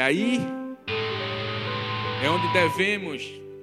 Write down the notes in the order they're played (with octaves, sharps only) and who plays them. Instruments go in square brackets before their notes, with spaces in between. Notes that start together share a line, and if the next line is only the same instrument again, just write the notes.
[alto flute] C4
[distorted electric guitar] A2 G#3 [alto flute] A4
[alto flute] C#5
C6
B5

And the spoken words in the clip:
aí é onde devemos